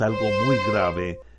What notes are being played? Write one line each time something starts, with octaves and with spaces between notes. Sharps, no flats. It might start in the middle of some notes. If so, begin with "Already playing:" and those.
C5